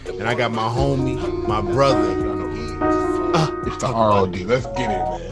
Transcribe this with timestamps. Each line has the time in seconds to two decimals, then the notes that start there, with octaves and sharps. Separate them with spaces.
0.07 F#4 A#4
0.53 F4
0.75 F4
0.98 D#4 F#4
1.21 F4
1.45 F4
1.66 F4
1.89 D#4 F#4
2.81 D#4 F#4
3.04 F4
3.27 F4
4.18 F4 A4
4.64 C#5 F5
4.76 F#5 A#5
4.87 D#5 F#5
4.99 D#5 F#5